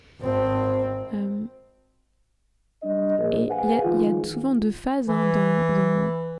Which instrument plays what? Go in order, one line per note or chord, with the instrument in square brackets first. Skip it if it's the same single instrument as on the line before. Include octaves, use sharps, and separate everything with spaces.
[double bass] G#1 C4
[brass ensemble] G3 D4 D#5
A#1
G#4 B4 F5 F#5 G#5
D#3 F3 G#3 F4
[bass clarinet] E3